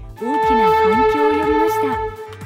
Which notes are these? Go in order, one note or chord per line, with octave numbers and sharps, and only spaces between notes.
A4
A4